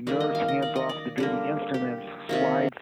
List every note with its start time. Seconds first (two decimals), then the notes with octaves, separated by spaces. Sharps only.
0.07 D#3 G3 A#3 D5
0.20 D#5
0.35 F5
0.48 D#5
0.62 D5
0.76 D#5
0.89 D5
1.18 D3 G3 A#3
1.74 G4
2.29 C3 D#3 A#3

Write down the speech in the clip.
nurse hands off the dirty instruments, slides